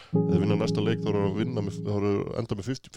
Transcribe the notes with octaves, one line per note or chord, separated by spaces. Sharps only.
A2 E3 F#3 C#4 G#4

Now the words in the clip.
ef þeir vinna næsta leik þá eru að vinna með, þá eru enda með 50%,